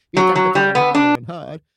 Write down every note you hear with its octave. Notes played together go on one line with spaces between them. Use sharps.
F#3
F#3
G3
B3
D4